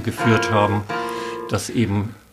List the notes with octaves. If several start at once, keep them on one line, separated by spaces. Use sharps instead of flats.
A2 F3 A#3
A2 F3 A#3